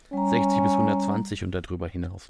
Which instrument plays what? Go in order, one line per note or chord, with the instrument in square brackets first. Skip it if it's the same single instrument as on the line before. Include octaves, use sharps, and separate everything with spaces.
[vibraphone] G3 A#5 [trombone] C#4